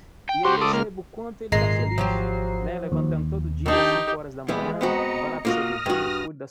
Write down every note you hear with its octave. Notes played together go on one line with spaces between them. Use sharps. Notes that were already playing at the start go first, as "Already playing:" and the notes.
G5
C#2 F#4 G4 C5 C6
A4 D6 D#6
A#3 F6
G#1 A#2 G#3 A#5 C7
F3 F#3 G4
D#2
D#3 D4 D#4 G4
E3 G3 G#3 B3
B3 C4 F#4 D#5 A#5 C#7
A#3 F4 F#4 D#6 F6 A#6
G2 F#4